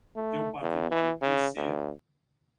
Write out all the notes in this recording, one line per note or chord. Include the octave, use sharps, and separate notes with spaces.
A3
E2
E3
C#3
D2